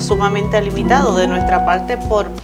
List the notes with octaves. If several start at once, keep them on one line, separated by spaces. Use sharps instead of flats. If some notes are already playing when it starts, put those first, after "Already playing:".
Already playing: C#3 F3 B3
B5
C#6
F#3 B3 F4 B4 B5
A#5
G#5
F#5